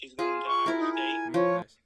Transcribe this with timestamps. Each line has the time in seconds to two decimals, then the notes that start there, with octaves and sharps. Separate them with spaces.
0.19 F4 G#4
0.46 C#6
0.66 E4 A#4
0.78 D#4
0.94 G#5
1.34 F3 C#5